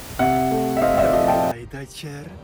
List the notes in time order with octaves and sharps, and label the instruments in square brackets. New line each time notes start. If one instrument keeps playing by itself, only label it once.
[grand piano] C3 E5 F#5
A3
E5
C4 D#5 F5
D5 E5
F3 D#5 F5
G5 A5